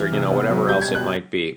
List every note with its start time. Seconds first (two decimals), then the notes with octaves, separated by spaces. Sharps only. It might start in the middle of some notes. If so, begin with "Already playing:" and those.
Already playing: E3 F6
0.12 C3
0.31 B3
0.50 F#3
0.68 G3 G6
0.82 G#6
0.88 B2
0.95 F#6